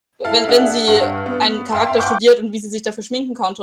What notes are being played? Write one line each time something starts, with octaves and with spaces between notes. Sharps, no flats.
E4 A4 F5
D4 G#4 E5 F#5
G2
B3
E5 F5 G5 C6
F#5 G5 C#6 D6 G6